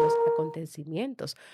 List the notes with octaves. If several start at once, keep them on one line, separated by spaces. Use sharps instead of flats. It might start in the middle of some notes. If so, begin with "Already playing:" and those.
Already playing: A#4